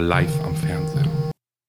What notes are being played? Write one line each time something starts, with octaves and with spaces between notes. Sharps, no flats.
C#3
D#3
D#3
C#3
D#3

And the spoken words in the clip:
live am Fernseher.